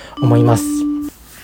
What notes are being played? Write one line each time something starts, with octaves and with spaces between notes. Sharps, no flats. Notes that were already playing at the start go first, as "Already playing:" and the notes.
D4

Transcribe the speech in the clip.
思います